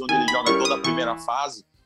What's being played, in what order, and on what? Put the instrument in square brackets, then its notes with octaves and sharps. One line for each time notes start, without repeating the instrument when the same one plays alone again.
[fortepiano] D#3 [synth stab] G#5
[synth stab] B5
[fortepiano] G3 C#4 E4 A#4 [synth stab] C#6
[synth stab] D#6
[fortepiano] E3 [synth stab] C#6